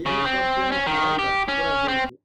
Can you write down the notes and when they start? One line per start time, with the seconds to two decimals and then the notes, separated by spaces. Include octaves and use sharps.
0.06 C#3
0.25 C4
0.72 C#4
0.86 D#3
1.19 G4
1.48 C#4
1.88 C4